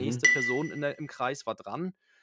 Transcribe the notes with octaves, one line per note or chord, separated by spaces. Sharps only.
B6